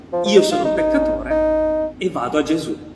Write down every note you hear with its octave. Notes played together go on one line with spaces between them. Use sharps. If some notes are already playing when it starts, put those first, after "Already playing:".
F3
F3
D#4
F4
D#4
D#4
D#4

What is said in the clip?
io sono un peccatore e vado a Gesù.